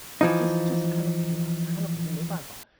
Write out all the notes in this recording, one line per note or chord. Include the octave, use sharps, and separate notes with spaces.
E3 F3 D#4